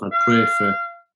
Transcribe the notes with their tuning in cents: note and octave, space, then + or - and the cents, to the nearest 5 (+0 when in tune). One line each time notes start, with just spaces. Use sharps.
F5 -25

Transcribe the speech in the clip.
I'd pray for